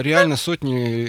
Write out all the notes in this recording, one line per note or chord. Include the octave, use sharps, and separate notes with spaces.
C#5